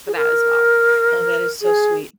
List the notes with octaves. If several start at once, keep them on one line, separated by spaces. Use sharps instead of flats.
G#4
A#4
G#4